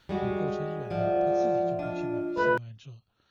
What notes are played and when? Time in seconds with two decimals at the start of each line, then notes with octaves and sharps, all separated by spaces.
0.09 G3 G#3 F#4
0.90 G#2 F3 D5 E5 F#5
1.79 D4 F4 D#5
2.37 A3 B4